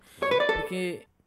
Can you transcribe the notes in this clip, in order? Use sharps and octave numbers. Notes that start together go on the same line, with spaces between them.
C#5
B4
D5
A4